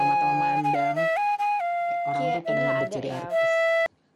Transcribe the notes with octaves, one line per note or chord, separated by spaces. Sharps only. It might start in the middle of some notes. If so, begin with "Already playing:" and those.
Already playing: G#5
G#5
F5
E5
G#5
G#5
F5
E5
E5